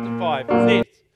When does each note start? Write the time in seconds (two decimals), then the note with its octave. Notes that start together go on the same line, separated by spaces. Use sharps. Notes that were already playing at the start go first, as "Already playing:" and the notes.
Already playing: A#2 A#3
0.48 A#2 F#3 A#3 D4